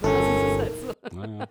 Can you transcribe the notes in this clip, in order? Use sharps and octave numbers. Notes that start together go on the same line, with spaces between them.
G1 A#2 D#3 C#4 E4 A4